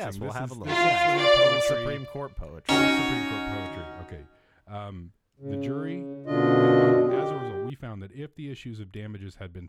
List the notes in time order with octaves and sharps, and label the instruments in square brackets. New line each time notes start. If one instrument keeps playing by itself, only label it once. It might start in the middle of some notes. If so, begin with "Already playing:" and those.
[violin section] F4
D5
[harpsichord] C#4 [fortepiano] D#4 F#4
[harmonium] C#3
F#2 B2 D3 D4 F4 D#5
G4